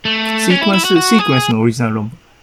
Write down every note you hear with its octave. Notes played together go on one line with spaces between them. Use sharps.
A3
C#4
E4
E4
F#4
F#4
G#4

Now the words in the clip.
シークエンス、シークエンスのオリジナル論文。